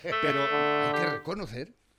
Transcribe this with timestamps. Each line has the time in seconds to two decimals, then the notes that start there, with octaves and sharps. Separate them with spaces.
0.12 A3
0.51 D3
0.93 G4